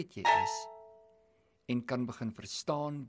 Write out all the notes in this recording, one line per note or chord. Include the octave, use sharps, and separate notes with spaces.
A4 E5 G#5 A#5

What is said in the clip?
het jy is en kan begin verstaan